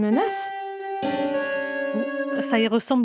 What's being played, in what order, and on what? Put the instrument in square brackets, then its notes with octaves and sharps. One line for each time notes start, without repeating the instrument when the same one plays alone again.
[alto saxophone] G4
G4
[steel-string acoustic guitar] C#4 D4
[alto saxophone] C#5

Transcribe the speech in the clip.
menace? Ça y ressemble